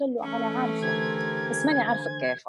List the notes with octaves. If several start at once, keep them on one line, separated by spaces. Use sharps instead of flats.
E3 A3 C#4 C#6
D3 G4 A#4 C5 G#5 G#6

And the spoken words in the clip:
له أنا عارفة بس ماني عارفة كيف